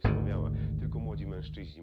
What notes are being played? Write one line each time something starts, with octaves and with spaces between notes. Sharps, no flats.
G#1 D2 G#2 D#3